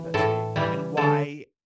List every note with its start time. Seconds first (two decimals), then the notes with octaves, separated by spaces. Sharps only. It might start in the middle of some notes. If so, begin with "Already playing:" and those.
Already playing: E3
0.14 A2 A4
0.56 E3 G3
0.97 D3 A4